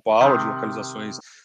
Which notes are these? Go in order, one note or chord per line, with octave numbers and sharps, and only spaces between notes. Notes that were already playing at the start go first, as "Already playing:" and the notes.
C3 D#3 G3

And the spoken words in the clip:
Paulo, de localizações